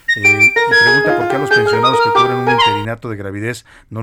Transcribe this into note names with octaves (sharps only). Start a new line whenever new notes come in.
A#6
G4 D7
D7
A#4 A#6
A#4 G#6
G#4
D#4
F4
F4
G4
G#4 G6
G#4 F6
A#4
D#6
A#4
F6
G4 D6
A#4 G#5
C6
A#5